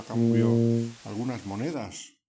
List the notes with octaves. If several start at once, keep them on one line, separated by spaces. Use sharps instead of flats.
A#2